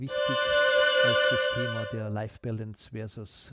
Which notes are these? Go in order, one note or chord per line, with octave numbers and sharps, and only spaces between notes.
C5 D5 F#6